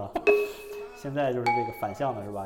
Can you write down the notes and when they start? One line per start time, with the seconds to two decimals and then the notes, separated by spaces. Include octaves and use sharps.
0.27 G#4
1.46 G#5